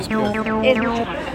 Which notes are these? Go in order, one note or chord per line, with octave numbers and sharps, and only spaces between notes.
A3
G#3
A3
A3
A3
A#3